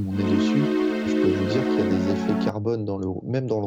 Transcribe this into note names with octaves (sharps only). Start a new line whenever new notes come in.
A3 D#4 F#4 C5
A3 D#4 F#4 C5
F#3 A3 C#4